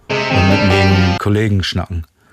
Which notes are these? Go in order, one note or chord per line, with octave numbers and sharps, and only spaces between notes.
C3 G#3
D#3 C4
G3 D4
G3 G4
F3 C4